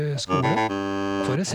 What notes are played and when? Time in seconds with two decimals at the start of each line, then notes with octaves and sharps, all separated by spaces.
0.29 F#2
0.42 A2
0.56 A2
0.69 G2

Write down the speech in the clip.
skole, f.eks.